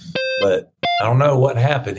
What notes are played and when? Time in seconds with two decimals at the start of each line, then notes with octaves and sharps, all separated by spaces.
0.16 C5
0.85 F5